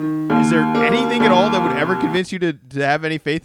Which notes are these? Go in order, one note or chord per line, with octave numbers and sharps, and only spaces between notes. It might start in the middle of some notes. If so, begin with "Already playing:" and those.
Already playing: D#3
D#2
A#3
D#2
C3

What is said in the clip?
Is there anything at all that would ever convince you to, to have any faith